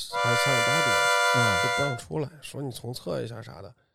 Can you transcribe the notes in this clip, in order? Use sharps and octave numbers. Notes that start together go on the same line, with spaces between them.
B4 D5 F5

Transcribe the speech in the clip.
还是三十八度呀，嗯，就不让出来，说你重测一下啥的，